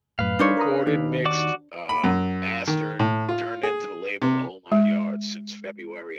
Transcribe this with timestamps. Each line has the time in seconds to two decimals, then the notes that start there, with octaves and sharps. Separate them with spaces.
0.19 F#2 A2 B4 F5
0.39 G3 D4 D#4 C5 C#5
0.57 A#4 A#5 D#6
0.87 D#2 D#4
1.25 F#4 D5 D6
1.89 B5
2.04 F#2
2.67 D#3
3.00 A2
3.29 F4
3.63 G#4
4.22 C3
4.72 G#3